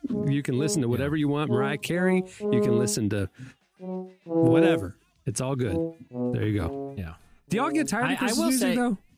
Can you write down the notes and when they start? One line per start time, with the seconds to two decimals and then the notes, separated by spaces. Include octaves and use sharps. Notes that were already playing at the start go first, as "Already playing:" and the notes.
0.11 G#3
0.56 G#3
1.49 G#3
1.96 F#3
2.42 G#3
3.81 F#3
4.27 E3
5.66 E3
6.11 B2
6.58 C#3
7.50 C#3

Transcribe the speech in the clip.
You can listen to whatever you want. Mariah Carey. You can listen to whatever. It's all good. There you go. Yeah. Do y'all get tired I- of I Christmas will music say- though?